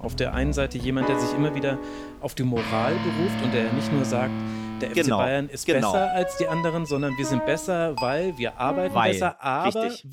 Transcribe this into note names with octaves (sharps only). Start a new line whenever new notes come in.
E1 C4
C2
B3
D2 A3
B3 D4 F#4 G#4 D#5 B5
A2 D5
F#5
C#5
B5
E7
B5
D#4
A5
C#4